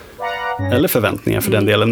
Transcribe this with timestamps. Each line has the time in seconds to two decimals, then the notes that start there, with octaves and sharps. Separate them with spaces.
0.18 B4 D5 F5 F#5 A#5
0.59 G2 C#4 A#6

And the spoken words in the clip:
Eller förväntningar för den delen.